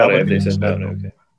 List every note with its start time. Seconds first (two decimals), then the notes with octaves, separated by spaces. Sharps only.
0.06 D#3
0.15 G3
0.24 G2